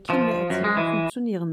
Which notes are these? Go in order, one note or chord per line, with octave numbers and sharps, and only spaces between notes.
F3
F#2
G#3
E3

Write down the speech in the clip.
Kindererziehung funktionieren